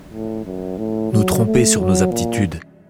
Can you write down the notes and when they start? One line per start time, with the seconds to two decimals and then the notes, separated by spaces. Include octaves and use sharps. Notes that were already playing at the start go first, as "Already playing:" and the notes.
0.13 A2
0.45 F#2
0.78 A2
1.12 F#3
1.46 A3
1.79 F#3
2.11 A#2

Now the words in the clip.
Nous tromper sur nos aptitudes,